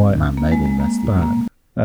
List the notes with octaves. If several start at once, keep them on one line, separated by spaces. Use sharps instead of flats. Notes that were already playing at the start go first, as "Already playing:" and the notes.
Already playing: C4
A#3
G#3
G#3
A#3
A#3